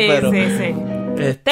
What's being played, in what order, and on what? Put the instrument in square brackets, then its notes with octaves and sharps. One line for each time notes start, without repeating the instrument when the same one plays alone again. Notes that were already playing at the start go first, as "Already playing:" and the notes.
[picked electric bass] G3 [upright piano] A#3
[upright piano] B2
B2
D#4
D#5
B3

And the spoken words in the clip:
Sí, pero... sí, sí. este,